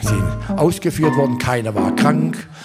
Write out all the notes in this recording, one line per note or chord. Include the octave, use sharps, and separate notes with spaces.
G1 A2 D#5 C6 F6
G3
C3 B3 D#4 A#5 C6 A6
G#3 B3 C#4 D#4 E4 F#4
F3 G#3 A3 B3 D#4